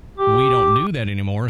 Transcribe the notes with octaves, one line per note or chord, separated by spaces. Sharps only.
G4 D6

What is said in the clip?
we don't do that anymore.